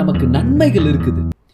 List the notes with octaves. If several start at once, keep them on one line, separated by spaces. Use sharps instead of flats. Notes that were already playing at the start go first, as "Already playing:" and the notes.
Already playing: F#3
E2
B2
B2
E2
E2